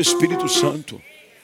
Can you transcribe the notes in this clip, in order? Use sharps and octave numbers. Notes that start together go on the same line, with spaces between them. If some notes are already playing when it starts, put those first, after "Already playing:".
F4
F#4
F4